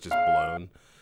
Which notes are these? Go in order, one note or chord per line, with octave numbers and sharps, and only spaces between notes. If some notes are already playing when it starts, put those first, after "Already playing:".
F5